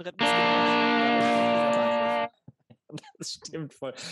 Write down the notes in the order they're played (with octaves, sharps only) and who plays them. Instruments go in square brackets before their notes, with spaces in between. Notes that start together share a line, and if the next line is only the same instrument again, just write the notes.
[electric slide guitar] A#3 D4